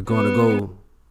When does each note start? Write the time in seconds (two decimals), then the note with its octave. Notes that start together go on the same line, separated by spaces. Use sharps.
0.08 B3